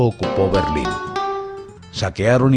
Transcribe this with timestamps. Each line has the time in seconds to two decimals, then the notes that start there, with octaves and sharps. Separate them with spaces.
0.23 A#2 G3 C4
0.54 D4
0.85 F#4
1.16 G4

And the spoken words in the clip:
ocupó Berlín. Saquearon